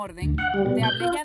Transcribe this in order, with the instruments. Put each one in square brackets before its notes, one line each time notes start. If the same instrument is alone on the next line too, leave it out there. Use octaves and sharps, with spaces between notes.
[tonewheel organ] D2
F#5
G3
B2
G6
F4